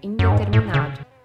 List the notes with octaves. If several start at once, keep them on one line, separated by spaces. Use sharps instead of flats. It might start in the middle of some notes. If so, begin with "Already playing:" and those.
F#2
G#2
A2
C#3